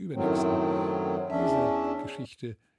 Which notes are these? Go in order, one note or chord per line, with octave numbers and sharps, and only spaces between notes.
F#2 A2 D#3 F#3 C4
E2 C#4 D4 E5